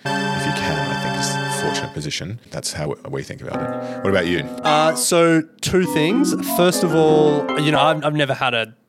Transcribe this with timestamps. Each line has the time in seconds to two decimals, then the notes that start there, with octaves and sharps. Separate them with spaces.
0.05 C#3 G3 A5 G6 A6
3.53 B2 C4
4.66 B3 G#5 C6 C#6
5.82 C4 D4 B4 A#5
6.09 F#3 A3 C4 D#4 E4 F#4
6.30 C#4
6.46 A#3 E5 F5 B5 C6
6.71 G#3 B3 C4 G#4 D5 G#5
6.88 E1 E3 F3 F6
7.08 E3 F#3 C4 F4
7.24 C4 C#4 A4 C5 D5 A5
7.49 C4 G4 C6 E6 C7 G7
7.73 C5 D#5 F#5 G#5 B5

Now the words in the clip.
if you can, I think is a fortunate position. That's how we think about it. What about you? Uh, so two things. First of all, you know, I've, I've never had a